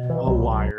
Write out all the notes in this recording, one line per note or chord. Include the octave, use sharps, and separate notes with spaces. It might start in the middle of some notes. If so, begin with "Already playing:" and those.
Already playing: B2
E3
C2 B2 F#3